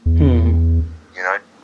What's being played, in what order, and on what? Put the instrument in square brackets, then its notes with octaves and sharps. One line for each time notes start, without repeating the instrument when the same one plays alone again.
[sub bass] E2